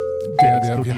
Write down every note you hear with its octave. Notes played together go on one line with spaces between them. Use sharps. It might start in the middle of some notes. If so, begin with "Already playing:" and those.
Already playing: A4 C5
F#5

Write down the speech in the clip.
der, der, wie, explodiert.